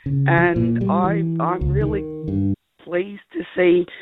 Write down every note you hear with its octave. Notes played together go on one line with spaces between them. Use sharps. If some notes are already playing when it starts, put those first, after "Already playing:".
C#3
F3
A#2
G3
E3
C#2
D#3
G2